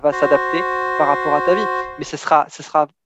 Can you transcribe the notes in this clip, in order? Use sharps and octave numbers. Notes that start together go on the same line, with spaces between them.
F#4 C5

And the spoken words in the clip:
va s'adapter par rapport à ta vie. Mais ce sera, ce sera